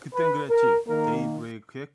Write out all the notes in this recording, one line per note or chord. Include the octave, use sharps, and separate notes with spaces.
B4
A#4
D#3 A#3 A#4